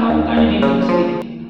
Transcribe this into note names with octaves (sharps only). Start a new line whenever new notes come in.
D#2
D#2
C#3
F3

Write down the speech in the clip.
Bapak tanya diri kita sendiri.